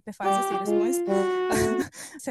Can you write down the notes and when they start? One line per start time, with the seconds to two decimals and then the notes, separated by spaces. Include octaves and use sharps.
0.24 G3 G4
0.66 G#3 F4
1.08 G3 F#4
1.50 A3